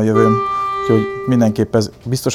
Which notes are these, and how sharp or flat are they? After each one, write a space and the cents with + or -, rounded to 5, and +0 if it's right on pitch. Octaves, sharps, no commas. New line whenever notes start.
G4 +10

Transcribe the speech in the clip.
jövőm, úgyhogy mindenképp ez biztos,